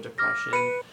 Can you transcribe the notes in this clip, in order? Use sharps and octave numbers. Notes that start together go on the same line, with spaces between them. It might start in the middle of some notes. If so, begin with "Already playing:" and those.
D6 F6 A#6
B4 C#7 D#7